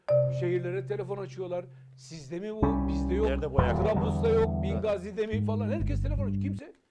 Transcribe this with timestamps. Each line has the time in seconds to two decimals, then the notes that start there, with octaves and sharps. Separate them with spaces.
0.09 C3 D5
2.62 C2 G3 C#4
3.58 D#1 E2 A#2 G3
3.94 E2 D3 G3
5.33 G#2
5.80 G1
6.18 G2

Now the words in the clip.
Şehirlere telefon açıyorlar. Sizde mi bu? Bizde yok. Nerede bu ayaklanma? Trablus'ta yok. Bingazi'de mi falan. Herkes telefon açıyor. Kimse